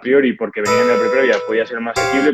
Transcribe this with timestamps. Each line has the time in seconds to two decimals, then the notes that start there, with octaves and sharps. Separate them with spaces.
0.66 A4 B4 D#5
1.96 G4 C5 C#5 F5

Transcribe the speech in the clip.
priori, porque venían de la previa, podía ser más asequible,